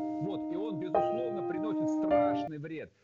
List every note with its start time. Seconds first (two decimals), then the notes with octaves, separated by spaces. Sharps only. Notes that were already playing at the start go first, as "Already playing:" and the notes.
Already playing: D#4 F5
0.95 F4 D#5 G5
1.53 D#4
2.11 D4 D5 F5